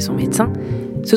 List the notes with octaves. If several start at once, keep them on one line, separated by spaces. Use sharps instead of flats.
D2 C3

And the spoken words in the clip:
son médecin, se